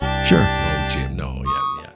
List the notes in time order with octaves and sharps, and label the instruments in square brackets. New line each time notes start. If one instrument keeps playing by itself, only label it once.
[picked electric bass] C2 [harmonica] D4 G4 A5
[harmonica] C#6 D#6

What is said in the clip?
Sure. No, Jim. No. Yeah. Yeah.